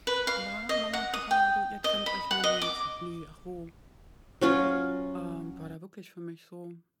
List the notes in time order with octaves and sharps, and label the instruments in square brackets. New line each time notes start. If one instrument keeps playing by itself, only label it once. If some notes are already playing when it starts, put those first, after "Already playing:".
[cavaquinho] B4
F5
D#5
F#5
D#6
G5
D#5
B5
F#5
D#5
D6
[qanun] F#3 C#4 F4